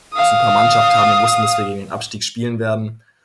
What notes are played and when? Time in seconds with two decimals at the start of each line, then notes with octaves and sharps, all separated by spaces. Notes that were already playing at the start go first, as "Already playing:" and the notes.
0.14 F5 D#6